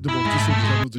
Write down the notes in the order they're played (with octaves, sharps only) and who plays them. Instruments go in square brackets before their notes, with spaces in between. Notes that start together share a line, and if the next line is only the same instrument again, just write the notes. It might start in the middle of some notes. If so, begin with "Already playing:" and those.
Already playing: [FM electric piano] F#2
[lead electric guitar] E4
[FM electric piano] G#2 [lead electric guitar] G#3
[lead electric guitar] A3
[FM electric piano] G#2 [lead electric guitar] A3
[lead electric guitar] G#3